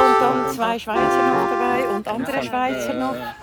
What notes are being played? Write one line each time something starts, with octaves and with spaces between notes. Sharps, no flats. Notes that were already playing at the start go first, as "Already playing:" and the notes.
Already playing: G4 A4
C#3
F#3 A#3
D2 F4 G4
C#3 F#3 A#3 C#4
D2